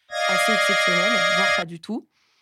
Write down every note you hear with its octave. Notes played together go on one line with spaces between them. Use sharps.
D5 D#5 F5 G#6 A#6